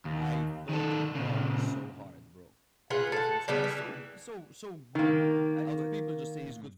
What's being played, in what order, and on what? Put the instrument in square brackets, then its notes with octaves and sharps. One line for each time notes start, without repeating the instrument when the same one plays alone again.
[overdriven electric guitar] D#2
D#3 A4
A#2 C#3
[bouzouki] F4 G#4 B4 F#5
A4 F#5
C#3 G3 B3 F#4
E3
[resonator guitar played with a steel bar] D#3 A#3